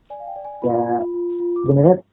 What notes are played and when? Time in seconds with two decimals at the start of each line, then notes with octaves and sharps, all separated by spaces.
0.10 D5 G#5
0.20 F5
0.27 G5
0.36 D5
0.45 G#5
0.62 F4 B5
0.87 F4
1.14 F4
1.40 F4
1.56 D6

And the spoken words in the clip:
ya sebenarnya